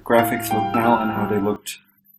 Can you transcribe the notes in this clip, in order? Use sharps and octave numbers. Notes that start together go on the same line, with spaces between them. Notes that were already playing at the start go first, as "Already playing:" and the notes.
A2 F5
G3 G5
E6
A2 F6
G3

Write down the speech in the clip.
graphics look now and how they looked